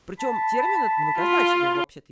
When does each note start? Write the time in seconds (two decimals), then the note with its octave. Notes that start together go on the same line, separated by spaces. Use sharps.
0.20 A5 B5
1.19 F4